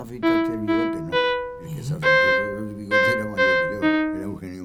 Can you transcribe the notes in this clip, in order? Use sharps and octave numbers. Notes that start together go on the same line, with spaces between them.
E4
E4
B4
C5
C5
C5
D#4